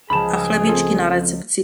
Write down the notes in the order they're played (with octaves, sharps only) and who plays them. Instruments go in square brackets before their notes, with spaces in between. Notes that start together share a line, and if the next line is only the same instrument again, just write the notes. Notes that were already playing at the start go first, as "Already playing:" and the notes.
[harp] C#2 F3 [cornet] G#4 [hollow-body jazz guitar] A5 B5
[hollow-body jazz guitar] C4 F4 A4